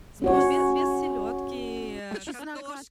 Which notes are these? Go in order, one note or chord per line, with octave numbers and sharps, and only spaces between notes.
C#4 F#4 C#5